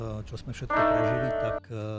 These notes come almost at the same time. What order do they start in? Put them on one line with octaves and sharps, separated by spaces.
D4 D#4 A3